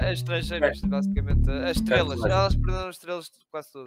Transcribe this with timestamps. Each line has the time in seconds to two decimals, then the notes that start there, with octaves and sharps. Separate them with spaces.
0.01 B2
0.43 C#2
0.83 G3
1.17 G2
1.30 D1
1.49 C4
1.76 A3
1.96 F2
2.25 D#1
2.50 D1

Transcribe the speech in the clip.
Sim, as estrangeiras, basicamente, as estrelas, elas perderam as estrelas quase todas.